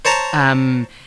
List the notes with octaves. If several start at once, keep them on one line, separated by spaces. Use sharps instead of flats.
C5 C#5 A5 A#5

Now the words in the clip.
Um,